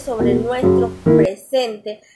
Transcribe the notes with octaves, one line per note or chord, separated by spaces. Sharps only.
E2 B2 A#3
F#2 C#3 F#3
D#3 A#3 E4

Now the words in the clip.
sobre nuestro presente